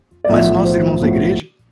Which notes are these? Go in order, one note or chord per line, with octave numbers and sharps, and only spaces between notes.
D5
B1 A2 F3 B3 E5
C5
B1 A2 F3 B3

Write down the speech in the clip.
mas os nossos irmãos da igreja,